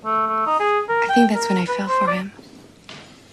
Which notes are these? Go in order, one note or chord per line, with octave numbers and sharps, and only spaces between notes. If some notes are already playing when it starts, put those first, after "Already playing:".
A3
A3
D#4
G#4
A#4
G5
A#4
B4
C5
D5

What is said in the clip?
I think that's when I fell for him.